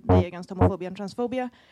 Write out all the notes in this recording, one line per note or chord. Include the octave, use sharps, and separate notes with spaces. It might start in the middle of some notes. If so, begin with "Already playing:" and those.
F#2
F#2